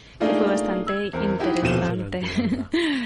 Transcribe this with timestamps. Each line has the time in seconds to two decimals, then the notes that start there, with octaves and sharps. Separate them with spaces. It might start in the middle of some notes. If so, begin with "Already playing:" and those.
0.20 A3 A#3 D4 D#4 F4 G#4
0.87 E6 G#6
1.13 E2 C4 A#4
1.39 D#4 E4 F#4 G4
1.61 D#1 A#2 F3 C4 D#7 E7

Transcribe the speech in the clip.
que fue bastante interesante.